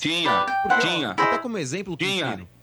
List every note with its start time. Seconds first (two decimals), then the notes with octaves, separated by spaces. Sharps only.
0.25 G4 B4 D5
0.47 G5
0.70 E4 A4 C5 F#5
1.18 E4 G#4 C5 D#5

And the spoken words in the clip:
Tinha. Porque, Tinha. ó, até como exemplo, Tinha.